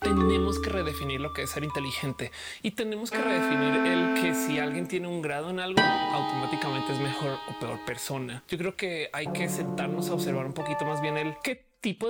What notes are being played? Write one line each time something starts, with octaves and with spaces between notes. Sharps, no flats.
D#2 C#4 G#4 D#6
A4 C#6 D6
B5
A3 C4
D#4 G4 G#4 B5
D3 F3 F#3
D5 A5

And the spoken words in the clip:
Tenemos que redefinir lo que es ser inteligente y tenemos que definir el que si alguien tiene un grado en algo, automáticamente es mejor o peor persona. Yo creo que hay que sentarnos a observar un poquito más bien el qué tipo